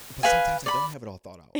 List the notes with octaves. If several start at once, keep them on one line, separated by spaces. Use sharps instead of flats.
B4 F5 G#5
D5 B5